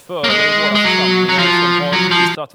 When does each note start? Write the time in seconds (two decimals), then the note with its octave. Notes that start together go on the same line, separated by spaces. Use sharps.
0.24 A#3
0.30 G#3
0.75 G#3
0.84 F#3
1.29 F#3
1.39 F3
1.93 F#3
2.11 F3